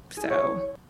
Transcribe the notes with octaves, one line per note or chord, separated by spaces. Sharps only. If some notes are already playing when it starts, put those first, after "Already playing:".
G#4
E4
C#5